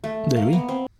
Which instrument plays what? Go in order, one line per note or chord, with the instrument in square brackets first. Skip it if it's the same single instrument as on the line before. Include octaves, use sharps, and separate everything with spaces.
[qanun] A3
A#3
B3
C4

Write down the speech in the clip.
Bah oui.